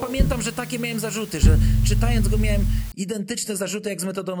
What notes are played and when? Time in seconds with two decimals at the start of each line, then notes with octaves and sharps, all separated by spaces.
0.20 D#3
1.43 F1 A2